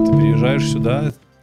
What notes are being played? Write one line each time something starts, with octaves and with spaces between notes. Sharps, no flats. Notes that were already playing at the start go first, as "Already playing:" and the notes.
Already playing: A3 E4
D3
D3
B2